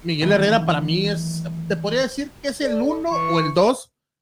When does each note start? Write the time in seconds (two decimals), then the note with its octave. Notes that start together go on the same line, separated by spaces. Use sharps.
0.21 D#3 E3 F#3 A3 C4
2.62 A4 D5
3.11 E3 C#6